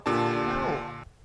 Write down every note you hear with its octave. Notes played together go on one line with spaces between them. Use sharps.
A#2 D3 D4 G4 A5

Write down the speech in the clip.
No.